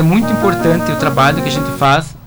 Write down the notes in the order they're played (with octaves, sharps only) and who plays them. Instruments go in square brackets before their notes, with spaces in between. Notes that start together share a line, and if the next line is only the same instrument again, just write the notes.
[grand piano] A#2 [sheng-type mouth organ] D#4
[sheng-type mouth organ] F4
[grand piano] A#2 [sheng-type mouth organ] D#4
[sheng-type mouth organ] D#4
[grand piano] A#3 [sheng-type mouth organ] C#4
[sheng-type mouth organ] C#4
[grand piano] F#3 [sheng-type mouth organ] C4
[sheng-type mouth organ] C#4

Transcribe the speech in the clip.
é muito importante o trabalho que a gente faz,